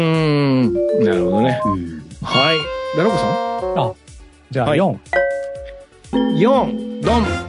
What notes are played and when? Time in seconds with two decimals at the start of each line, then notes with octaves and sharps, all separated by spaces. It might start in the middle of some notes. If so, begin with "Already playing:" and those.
0.61 F4
0.75 D5
0.89 A4
1.04 F4
1.18 C#5
1.32 G#5
1.45 D#5
1.60 C6
2.31 C#6 F6
2.64 C5
3.08 A#3
3.62 F#3
5.13 C#5 F5
6.13 A3 C4 B4 G7